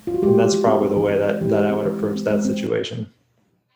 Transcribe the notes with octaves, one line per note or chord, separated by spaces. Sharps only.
F4
F#4
G#3 G4
C4
E3
C4
C4
E3
C4
G#3
E3 G4
G#3
C4
E3
G#3
C4
G#3
C4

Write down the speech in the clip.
and that's probably the way that that I would approach that situation.